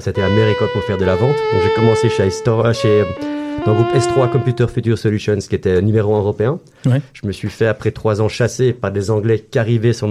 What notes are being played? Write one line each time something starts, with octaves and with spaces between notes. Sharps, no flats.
B4
A4
C#5
D4
F4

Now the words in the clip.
c'était la meilleure école pour faire de la vente. Donc, j'ai commencé chez iStore, chez, dans le groupe S3 Computer Future Solutions, qui était numéro un européen. Ouais. Je me suis fait, après trois ans, chasser par des Anglais qui arrivaient sur le